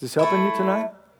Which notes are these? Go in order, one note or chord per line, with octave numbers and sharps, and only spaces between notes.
A3 E4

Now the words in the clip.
this helping you tonight?